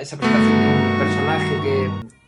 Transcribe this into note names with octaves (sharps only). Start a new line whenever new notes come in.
G2 D#3 A3 B3 F#4 A#5 C#6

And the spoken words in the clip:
esa presentación de un personaje que,